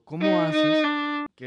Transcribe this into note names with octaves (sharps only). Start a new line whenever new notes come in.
D#4
D#4
D4